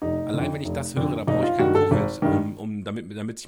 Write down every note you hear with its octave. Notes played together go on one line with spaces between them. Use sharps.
F1 D#4
F2 D3
F1
F2 D3
G#1 D#4
F4
G2 D#3 F#4
A4
G#1
G2 D#3